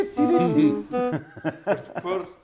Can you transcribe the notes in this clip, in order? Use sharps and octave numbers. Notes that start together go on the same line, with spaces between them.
B3
B3
A3
G#3
B3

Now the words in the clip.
Voor...